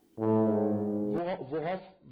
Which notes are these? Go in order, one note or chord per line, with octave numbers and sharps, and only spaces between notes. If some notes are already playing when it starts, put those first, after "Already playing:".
A2
G#2
G#2